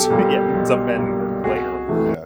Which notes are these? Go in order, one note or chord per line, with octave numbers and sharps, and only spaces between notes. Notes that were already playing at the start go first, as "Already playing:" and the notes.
Already playing: B1 G4 A4
A#2 G3 A#3
B1
A#2 G3 A#3
C2 F#4 G#4
C3 E3 A3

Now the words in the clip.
yeah, eats up men in her lair, Yeah.